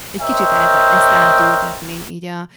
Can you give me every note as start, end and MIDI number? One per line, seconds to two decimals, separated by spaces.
0.20 1.84 70
0.20 1.84 72
0.20 1.84 73
0.20 1.84 75
0.20 1.84 76
0.20 1.84 79